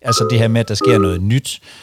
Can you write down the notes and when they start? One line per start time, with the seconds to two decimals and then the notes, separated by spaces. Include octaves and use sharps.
0.08 D#6
0.16 F#4 A4 C5 E6
0.81 D#4 G4 B4 D#6
0.89 E6
0.97 D#6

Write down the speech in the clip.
Altså det her med, at der sker noget nyt.